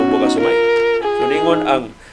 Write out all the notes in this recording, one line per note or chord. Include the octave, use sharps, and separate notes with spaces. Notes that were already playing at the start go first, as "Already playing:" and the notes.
Already playing: B3 C#4 F#4
D#4
D#4
F4 A#4
G#4
D#4
D#4